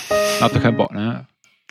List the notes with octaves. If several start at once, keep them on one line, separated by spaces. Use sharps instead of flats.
G#3 D#5
C#3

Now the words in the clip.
Habt ihr keinen Bock, ne?